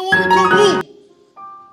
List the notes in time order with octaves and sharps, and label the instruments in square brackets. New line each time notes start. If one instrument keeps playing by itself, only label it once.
[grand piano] F#2 F#3 G#6
A#5
C#6
D#6
C#2 C#3 F#3 F#6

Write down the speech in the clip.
um homem comum